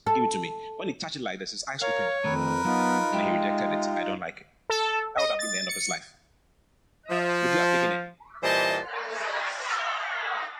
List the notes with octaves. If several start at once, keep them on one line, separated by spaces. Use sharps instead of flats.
A4
A#4 C#5 F5
F2 D3 D#3 A3 A#4 B4
F#3 B3 D#4 F4
G#3 G4 E5 G5
A4
D#5
A6
C#7
F3
A#2 E3 G3 C5 D#5 A5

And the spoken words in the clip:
Give it to me. When he touched it like this, his eyes opened. And then he rejected it. I don't like it. That would have been the end of his life. Would you have taken it?